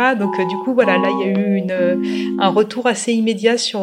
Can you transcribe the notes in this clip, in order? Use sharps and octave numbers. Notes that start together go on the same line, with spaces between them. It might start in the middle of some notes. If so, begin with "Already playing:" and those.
F#4 G#5 A5 B5
G3 C4 A#4 G#5 B5 C#6
G3 B4 D#5
G#3 C4 F4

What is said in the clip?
Donc, euh, du coup, voilà, là, il y a eu une, euh, un retour assez immédiat sur.